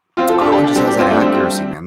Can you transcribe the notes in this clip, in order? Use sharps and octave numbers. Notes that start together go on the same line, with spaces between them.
C4 F4
F4 A4
D4 G4
A4
D4 G4
D4 G4
G3 C4
D4 G4
C4 F4
A3 D4
G3 C4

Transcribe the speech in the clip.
Holland just has that accuracy, man.